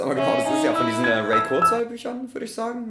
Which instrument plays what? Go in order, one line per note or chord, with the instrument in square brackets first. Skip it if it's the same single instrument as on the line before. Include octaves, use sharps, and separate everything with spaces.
[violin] C#4 [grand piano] E5
[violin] D#4 [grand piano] G#5
[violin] E4 [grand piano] E6
[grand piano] G#6
E6
E6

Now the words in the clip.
Aber genau, das ist ja von diesen äh, Ray Kurzweil-Büchern, würde ich sagen.